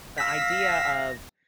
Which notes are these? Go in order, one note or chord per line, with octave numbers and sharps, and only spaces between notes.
F5 E6 A#6 B6